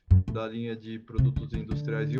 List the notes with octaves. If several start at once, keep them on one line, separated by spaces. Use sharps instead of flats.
F#2
A2
C3
D3
D#3
D3